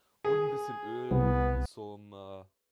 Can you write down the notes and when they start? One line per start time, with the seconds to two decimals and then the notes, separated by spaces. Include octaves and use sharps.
0.25 G#4
1.11 C2 B3